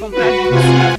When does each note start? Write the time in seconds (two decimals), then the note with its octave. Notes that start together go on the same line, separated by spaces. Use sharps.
0.11 F#4 B4
0.49 C3 F4 F#5 G#5